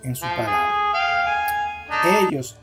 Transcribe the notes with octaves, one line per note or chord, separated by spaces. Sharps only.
F3
G#4
F5 G5
G#5
D4 D#4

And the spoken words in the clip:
en su palabra. Ellos